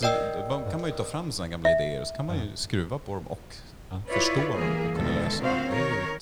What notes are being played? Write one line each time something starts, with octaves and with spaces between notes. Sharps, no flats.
A#4 D5 D#5 G5 E6
E5
E4 F4 B4 C#5 D5
E3 G3 A#3 G#4
D2 B2 D#3 G#3 A4
A#2 C4 F#4 C5 F5
D#3 A#4 C#5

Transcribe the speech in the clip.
så då kan man ju ta fram sådana gamla idéer och så kan man ju skruva på dem och Ja. förstå dem och kunna lösa dem. Det är ju ett